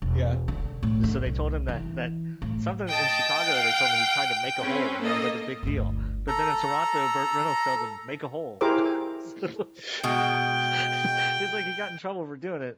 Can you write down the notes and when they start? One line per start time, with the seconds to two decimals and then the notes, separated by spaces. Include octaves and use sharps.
0.02 E1
0.48 D3
0.83 A2
1.04 D3
1.26 C2
1.69 E3
2.42 A2
2.88 D#5 G5 A5
3.46 F5 F#5
4.62 C4 C#4 B4
5.00 A#3 A4 D#5
5.63 G1 D2
6.28 A4 A#5
8.61 E4 G4 G#4 A#4 C5 D6
10.03 B2 G#3 G5